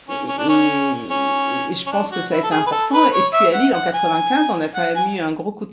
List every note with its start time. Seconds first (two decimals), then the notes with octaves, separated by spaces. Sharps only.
0.08 C#4
0.28 C#4
0.39 D4
0.49 C#4
1.11 C#4
1.87 C#4
1.92 D4
2.11 F#4
2.32 E4
2.44 A4
2.51 G#4
2.67 B4
2.72 A4
2.93 B4
3.13 C#5
3.33 E5
3.54 F#5
3.74 F#5
3.94 G#5
4.75 F#5
4.96 G#5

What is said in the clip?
Et, et, je pense que ça a été important. Et puis à Lille, en 95, on a quand même eu un gros coup de